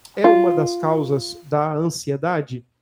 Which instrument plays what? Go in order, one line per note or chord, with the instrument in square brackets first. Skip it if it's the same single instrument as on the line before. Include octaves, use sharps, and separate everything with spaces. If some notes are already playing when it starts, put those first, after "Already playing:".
[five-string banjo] F4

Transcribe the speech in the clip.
é uma das causas da ansiedade,